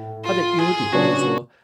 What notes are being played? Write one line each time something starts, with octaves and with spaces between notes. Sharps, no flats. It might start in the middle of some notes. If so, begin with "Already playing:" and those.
Already playing: A2
F4
G#4
C#3 F#3 B3 D4 F#4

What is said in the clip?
它的优点就是说